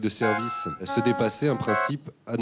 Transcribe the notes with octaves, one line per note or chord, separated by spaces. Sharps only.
C5 F5 F#5 G#5
E6
C#4
C4
C5 C#5 E5 F#5